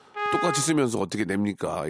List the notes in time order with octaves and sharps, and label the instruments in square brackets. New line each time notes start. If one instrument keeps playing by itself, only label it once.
[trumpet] G#4